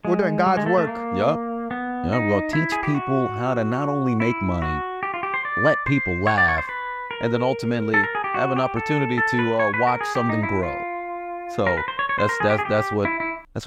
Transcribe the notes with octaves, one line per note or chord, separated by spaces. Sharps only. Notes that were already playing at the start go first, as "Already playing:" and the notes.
G#3
G3
G#3
A3
A3
A#3
B3
D#4
E4
G#4
G4
F#4
E4
F#4
G4
F4
G4
C5
D5
C5
C#5
D5
C#5
C5
B4
A#4
A4
A#4
G#4
G4
F#4
G4
A4
A4
B4
C#5
B4
A#4
G#4
G4
D#4
E4
F4
A#4
B4
C5
C#5
C#5
C5
A#4
G#4
G4
G#4
G4
E4
E4